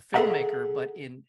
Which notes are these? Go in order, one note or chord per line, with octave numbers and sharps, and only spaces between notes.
G#4 A4 B4 E5 F#5 A#5